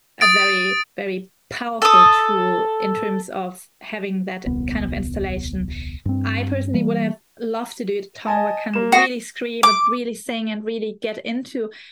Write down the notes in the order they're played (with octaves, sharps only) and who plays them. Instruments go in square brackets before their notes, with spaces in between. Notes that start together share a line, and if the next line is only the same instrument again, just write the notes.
[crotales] D#6 A6 D7
[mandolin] A4 D#6
[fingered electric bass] D#1 C2 B3
G2 C4
E3 G3 A#3
[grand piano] D#5 G#5 A5
A#3 E7
[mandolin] F#4 [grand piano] D#6 C7
[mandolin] D6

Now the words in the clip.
a very, very powerful tool in terms of having that kind of installation I personally would have loved to do it at home where I can really scream and really sing and really get into